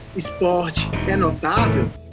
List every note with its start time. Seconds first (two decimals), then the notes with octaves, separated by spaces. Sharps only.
0.25 D5
0.77 G#1
0.93 E1 E2 B2 D#4
1.57 F1 D#2 A2 C#3 E3 A#4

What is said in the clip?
esporte é notável,